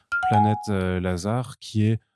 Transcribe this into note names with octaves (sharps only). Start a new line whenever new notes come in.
F6
F#5
G#5